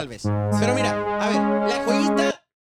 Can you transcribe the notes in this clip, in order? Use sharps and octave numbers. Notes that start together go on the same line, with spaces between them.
G#2
G#3
G#3
G#3
C#4
C#4
G#3
C#4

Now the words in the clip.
tal vez. Sí. Pero mira, a ver, la joyita